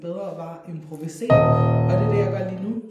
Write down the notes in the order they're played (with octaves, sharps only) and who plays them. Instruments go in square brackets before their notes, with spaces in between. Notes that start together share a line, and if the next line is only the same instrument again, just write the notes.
[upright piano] D#1 D#5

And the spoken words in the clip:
bedre at bare improvisere. Og det er det, jeg gør lige nu.